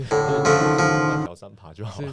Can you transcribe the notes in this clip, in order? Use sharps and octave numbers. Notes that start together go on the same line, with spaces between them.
A2 D3
C#3
D3 F3 A3
D#3
D#3 F3